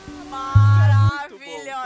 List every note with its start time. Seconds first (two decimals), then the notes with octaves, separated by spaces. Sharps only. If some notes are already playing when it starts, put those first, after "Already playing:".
0.08 D4
0.55 G#2